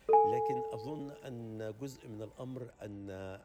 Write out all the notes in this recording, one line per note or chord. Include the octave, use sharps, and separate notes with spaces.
A4 G#5